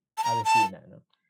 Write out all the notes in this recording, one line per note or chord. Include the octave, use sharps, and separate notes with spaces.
A5
A#5
A5